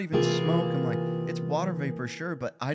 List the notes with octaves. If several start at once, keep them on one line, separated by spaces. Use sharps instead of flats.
C3 E3 A#3 F4 G#4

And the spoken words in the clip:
even smoke." I'm like, "It's water vapor, sure, but I